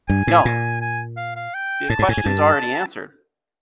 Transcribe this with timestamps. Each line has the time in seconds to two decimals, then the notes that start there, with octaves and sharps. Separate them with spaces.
0.09 G2 G#5
0.27 A2
0.45 A#2
0.81 G#5
1.17 F5
1.36 F5
1.54 G5
1.89 A2 A5
1.99 G#2
2.08 A2 G#5
2.17 G#2
2.26 G2 A5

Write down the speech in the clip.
No. The question's already answered.